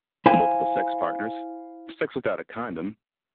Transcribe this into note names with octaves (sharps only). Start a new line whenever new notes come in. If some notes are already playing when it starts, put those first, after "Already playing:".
E4 C5 F5 G#5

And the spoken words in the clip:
multiple sex partners, sex without a condom,